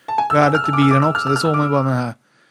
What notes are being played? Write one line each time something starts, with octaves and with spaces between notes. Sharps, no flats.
A5
G#5
E6
E6
F6
E6
D6
E6
D6
E6
F6
E6
F6
E6
D6